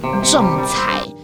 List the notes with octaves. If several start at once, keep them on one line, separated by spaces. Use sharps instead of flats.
C3
C3
G3
G3
C4